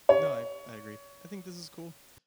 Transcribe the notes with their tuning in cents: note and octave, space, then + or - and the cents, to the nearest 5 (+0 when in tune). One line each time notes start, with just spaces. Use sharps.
C#5 +25